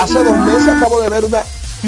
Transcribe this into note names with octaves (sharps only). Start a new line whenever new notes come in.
E4
D4
A3
B3
E4
D4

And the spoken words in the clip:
Hace dos meses acabo de ver una,